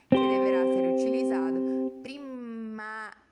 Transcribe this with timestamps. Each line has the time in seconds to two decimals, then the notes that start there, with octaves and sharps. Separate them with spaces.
0.12 C4 G4 C5